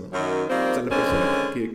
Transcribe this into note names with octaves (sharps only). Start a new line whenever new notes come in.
F#2 D#3
D#3 F3 G3 A#3 C4
D3 D#3 G#3 C4 C#4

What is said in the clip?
¿no? O sea, la persona que,